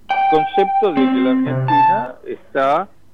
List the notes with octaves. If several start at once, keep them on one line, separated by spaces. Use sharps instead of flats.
G5
C4
C3
A5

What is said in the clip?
concepto de que la Argentina está